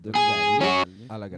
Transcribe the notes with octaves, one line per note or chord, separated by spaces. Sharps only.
G#4
C#4 F#4